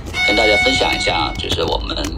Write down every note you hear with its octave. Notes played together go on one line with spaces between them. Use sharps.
F#5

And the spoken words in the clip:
跟大家分享一下，就是我们